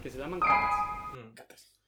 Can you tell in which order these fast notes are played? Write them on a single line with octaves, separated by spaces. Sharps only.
D#6 D7 C7 G#5 B5